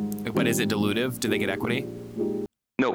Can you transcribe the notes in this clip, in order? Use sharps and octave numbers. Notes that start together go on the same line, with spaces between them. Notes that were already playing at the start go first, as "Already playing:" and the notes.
Already playing: G#2 D#3 G3
D#3 G3 C4
A#1
A#2 G#3 D#4 G4
A#1
A#2 G#3 D#4 G4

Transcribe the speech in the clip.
But is it dilutive? Do they get equity? No.